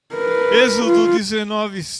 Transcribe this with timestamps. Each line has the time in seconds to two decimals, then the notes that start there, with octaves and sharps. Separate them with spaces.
0.14 A#4 B4
0.85 F4